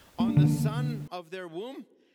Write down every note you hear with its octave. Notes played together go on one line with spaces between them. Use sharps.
A#3
D4
D3
A#3